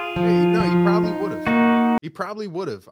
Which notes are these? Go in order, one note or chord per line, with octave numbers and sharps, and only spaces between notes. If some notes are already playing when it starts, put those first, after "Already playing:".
Already playing: F4 G#4
F3
F3
D#4
A#3 D#4 F#4